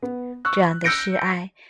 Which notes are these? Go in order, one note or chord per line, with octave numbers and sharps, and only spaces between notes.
B3
C#6 E6 F#6
E6 F#6 G6 A#6 C#7 D7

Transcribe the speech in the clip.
这样的示爱